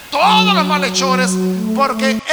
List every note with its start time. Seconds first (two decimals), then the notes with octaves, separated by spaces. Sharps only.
0.20 F#3
1.53 A3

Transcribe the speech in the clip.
todos los malhechores, porque